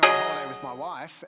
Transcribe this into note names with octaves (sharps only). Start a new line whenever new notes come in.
F#3 G#4 D#5